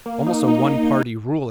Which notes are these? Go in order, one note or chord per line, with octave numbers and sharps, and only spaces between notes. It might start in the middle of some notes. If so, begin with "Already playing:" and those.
A#3
D#4
D#4
D#4